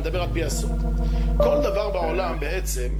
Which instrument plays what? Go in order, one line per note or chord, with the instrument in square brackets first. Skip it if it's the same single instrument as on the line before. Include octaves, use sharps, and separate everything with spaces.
[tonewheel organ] G#2 B2
E3 A#3
[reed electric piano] D5
[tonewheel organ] B3 F#4 C5
G#5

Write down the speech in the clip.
מדבר על פי הסוד. כל דבר בעולם בעצם,